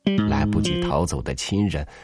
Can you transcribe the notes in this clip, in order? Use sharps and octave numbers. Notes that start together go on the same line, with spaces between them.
G3
G#2
F3